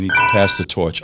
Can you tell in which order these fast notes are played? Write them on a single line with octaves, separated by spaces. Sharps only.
G6 F#6 D7 B5 E7